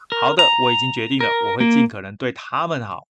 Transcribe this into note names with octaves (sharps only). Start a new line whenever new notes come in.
A#4
A#5
A#4
A#3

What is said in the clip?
好的，我已经决定了，我会尽可能对他们好。